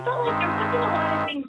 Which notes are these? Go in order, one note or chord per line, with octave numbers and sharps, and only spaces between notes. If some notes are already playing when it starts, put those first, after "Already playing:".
Already playing: C3
G2 D#3 G#3 C4 D#4 E5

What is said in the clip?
felt like there wasn't a lot of things